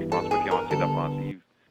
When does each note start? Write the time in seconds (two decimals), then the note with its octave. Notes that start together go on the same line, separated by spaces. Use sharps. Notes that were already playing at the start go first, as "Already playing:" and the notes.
Already playing: G2 E3 G3 B3 E4
0.12 A4
0.31 G#4
0.51 A#4
0.71 D3 G3 B3 A4